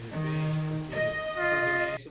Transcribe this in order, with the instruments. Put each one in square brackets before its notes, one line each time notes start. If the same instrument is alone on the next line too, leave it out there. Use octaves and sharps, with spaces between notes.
[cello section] D#3
D#5
[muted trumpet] F4